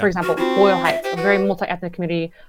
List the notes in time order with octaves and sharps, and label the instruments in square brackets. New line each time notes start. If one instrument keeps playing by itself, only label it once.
[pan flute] F#4 [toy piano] B4 C#6
[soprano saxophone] C4 [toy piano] D#4 F4 [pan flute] F#4
[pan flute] E5
[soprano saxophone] G4 [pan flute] C5
[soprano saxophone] F#4 [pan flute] B4